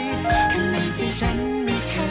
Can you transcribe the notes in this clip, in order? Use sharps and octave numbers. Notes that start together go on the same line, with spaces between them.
F5
G#6
G#5
G#6